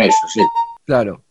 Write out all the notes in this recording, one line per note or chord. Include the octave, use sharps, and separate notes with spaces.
A5
A#5
A#5